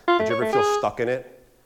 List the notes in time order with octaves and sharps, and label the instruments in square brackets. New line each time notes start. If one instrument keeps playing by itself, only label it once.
[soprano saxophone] F4
A3
C#5
A3
G#4